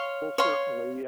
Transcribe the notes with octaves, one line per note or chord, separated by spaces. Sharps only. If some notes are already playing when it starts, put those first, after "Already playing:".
Already playing: C#5 F5 C6
C#5 F5 C6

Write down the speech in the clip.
Well, certainly.